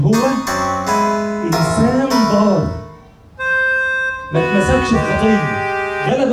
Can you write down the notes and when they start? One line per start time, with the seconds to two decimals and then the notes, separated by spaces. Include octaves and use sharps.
0.13 D4 D#4 D#5 C#6
0.47 F#2 F#3 C4 D5 C#6
0.87 G#3 B3 E4
1.52 A#1 F4 A#4 E5
2.11 A3 A#4 B4
3.39 C5
4.34 B3 F#4
4.94 G#3 G4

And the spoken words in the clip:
هو إنسان بار. ما اتمسكش في خطية. غلب